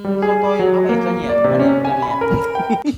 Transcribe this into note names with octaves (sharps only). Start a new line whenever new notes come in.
G3
G#4
F#3
A#3
D5
C3
C#4
G#5
B5
A#4
G5